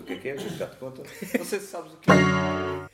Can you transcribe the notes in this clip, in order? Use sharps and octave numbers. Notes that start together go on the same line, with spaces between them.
F#2 D3 C#5 F6 A#6 C7